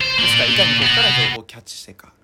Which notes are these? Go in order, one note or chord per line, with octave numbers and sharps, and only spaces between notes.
C5
A#3 D5
B3 F#4